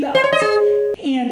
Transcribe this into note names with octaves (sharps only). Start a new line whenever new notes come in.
C5
C#5
D#5
G#4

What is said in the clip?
ballots and